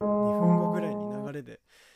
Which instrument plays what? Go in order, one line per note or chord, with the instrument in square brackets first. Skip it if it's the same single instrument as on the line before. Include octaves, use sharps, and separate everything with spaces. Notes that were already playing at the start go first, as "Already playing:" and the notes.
[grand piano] G#3
[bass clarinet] F3